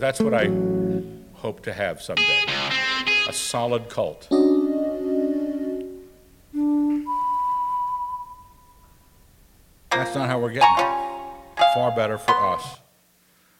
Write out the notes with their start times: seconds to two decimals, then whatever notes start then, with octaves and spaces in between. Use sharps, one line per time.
0.20 A3
0.39 A1 F#3
2.17 G#4
2.48 C#2
2.71 C4
3.07 G#4
4.31 C#4 D4 F#4 D5 D#5
6.53 D4
7.07 B5
9.91 F3 A#3
10.61 G#5 A#5 C#6
10.77 G3 C#4 F4
11.57 G#3 G#4 F5
12.28 B3 C6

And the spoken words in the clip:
that's what I hope to have someday a solid cult. That's not how we're getting it. Far better for us